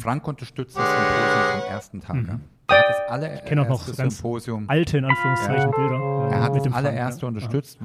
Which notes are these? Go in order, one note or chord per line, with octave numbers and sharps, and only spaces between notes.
D3 G#3 G4 B4 C#5 F#5
D5 G5 D#6
F4 F5 B5
C#3 F#5
A4 C5
C#3